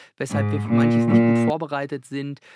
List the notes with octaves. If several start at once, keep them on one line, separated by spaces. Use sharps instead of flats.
G#2
A#2
A#2